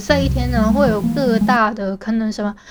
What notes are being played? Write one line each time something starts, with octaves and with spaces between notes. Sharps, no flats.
F2
C2
G3
G#3
E3
A#3
G3
G#3